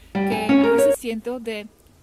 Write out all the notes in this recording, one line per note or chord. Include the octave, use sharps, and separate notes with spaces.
G3
G#5
C#4
A#4
C#5